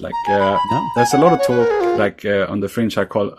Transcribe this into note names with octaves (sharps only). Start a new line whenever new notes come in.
A#5
G#5
B5
B5
A#5
G#5
F#5
F#5
C#5
B4
A#4
G#4
F4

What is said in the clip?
Like, uh, No. there's a lot of talk, like uh, on the fringe uh,